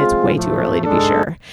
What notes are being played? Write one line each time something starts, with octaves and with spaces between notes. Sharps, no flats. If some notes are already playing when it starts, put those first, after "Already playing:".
Already playing: G#3 C4 F4 G#4
A2 F3 A3
G#2 G#3 D4 A4